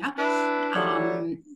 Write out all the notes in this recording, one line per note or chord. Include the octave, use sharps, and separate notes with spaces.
D4 E4 B4
D#3 F#3 G3 A3 D4 C#5